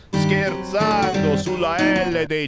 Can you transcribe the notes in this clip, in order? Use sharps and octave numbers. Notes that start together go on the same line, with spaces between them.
G2 D#3 G3 A#3 D4 G4
G2 F#3 C4
A2 F#3 A3 D4 A4
G4
F#4
F#2 D#3 G3 C4 G4
D#2 D#3 G3 G4
A#2 F#3 C4 D#4
F#4
A#2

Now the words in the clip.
scherzando sulla L dei